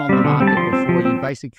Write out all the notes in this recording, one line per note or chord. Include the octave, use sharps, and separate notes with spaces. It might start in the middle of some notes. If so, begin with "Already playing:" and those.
Already playing: F5
G3 C4
D3
G3 C4
A5
F3 C6
C4
F3
C4